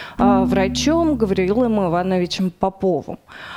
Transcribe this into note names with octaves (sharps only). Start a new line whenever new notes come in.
D2 B3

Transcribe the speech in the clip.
а, врачом Гавриилом Ивановичем Поповым.